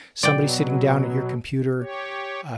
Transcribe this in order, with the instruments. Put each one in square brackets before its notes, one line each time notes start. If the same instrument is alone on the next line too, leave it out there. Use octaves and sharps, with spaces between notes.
[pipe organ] B2 F#3 [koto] D5 G5
[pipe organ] G4 C#5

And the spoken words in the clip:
somebody sitting down at your computer uh,